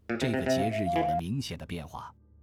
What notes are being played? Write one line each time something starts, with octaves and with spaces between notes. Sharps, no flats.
A#2
C3
C3
C3 E5
F5
E5
F5
E3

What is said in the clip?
这个节日有了明显的变化。